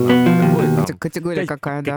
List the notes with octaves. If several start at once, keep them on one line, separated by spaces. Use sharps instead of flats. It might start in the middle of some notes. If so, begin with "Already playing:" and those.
Already playing: B2
B3
F3
D#2
D#2